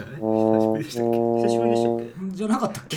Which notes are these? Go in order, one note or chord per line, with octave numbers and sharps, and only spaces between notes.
A2
A#2